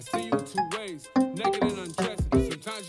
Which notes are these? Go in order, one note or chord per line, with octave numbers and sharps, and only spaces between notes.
F4
C#3
G#5
C4
G4
E2
F#3
C3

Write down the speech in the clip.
see you two ways, naked and undressing. Sometimes